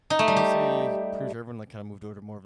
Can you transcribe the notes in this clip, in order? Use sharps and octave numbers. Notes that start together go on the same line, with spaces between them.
D#4
A3
G3
G4